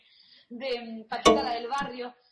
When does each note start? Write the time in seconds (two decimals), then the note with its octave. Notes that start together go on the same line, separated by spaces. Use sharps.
1.26 A3 A#3 D#4 B4 F#5 C#6